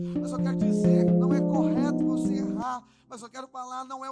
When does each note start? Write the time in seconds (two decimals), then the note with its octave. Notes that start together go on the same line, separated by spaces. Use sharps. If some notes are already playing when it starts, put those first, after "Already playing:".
Already playing: F3
0.16 D4
0.39 F3
0.61 G#3
0.84 F3
1.08 F3
1.31 D4
1.54 D#4
1.77 B3
2.00 D#4
2.25 G3